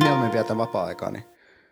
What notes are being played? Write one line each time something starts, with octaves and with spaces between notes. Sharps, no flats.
F4 A#4